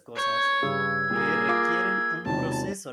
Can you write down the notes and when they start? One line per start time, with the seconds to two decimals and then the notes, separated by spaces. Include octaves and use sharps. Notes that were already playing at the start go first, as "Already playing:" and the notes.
0.16 C#5 G6
0.62 G2 C#3 G#4 E6 G#6
1.10 A#2 G3 A#3 G#4
1.48 F4 F5 D6
2.26 E1 C3 D#3 C4 F4 A5